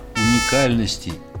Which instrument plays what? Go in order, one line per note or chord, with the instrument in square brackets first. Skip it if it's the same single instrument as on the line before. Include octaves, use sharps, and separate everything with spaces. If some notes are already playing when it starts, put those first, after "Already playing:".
[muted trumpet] A4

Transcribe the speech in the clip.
уникальности,